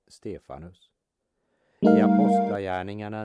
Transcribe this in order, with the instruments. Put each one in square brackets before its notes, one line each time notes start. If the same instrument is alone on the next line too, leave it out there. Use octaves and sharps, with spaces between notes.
[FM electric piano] G3 A3 D#4 A#4 F5